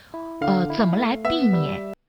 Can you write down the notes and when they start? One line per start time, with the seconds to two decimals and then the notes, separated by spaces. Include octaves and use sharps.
0.14 E4
0.41 D3 F5
0.70 E4
0.97 A3
1.25 B3 E5
1.53 G3